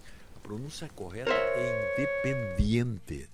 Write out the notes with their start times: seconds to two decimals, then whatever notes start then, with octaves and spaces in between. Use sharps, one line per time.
1.27 A#4 C5 C#5 E5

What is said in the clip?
A pronúncia correta é Independiente.